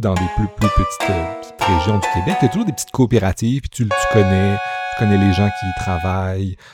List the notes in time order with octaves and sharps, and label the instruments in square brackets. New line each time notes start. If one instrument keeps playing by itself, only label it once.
[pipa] G#3
B4 D5
A#3 B3 E4
C4 D4 A4 A#4
F#3 B4 A5
F#3 B3
[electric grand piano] C#5 [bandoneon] F#5 G#5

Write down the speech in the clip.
dans des plus, plus petites, euh, régions du Québec, il y a toujours des petites coopératives, puis tu, tu connais, tu connais les gens qui y travaillent,